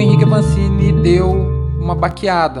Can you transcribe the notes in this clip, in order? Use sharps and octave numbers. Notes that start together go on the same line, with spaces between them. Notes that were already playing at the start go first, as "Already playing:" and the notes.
Already playing: C3 A4
D#3
A3
D2
C3
D#3
A3
D2
C3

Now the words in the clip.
Henrique Avancini deu uma baqueada,